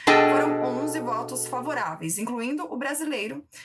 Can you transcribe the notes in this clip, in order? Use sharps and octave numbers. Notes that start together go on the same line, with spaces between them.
B2 D4 G#4 A4 D#5 G5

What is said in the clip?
Foram 11 votos favoráveis, incluindo o brasileiro,